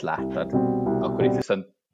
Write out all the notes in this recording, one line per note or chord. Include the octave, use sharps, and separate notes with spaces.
C2
B2 G3 C4
C2
B2 G3 C4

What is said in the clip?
láttad, akkor itt viszont